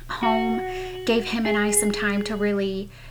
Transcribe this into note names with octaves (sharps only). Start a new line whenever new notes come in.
F#4
G#4